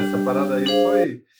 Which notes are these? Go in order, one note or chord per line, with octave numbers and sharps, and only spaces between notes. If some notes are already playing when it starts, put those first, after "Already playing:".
Already playing: G3 D4 G4
D4 G#4 C5 F5